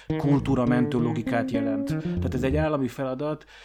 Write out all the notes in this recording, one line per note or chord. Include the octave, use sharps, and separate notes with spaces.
D#3
D#3
A1
D3
D#3
C4
C#4
D#3
F3
F2
D2
D#2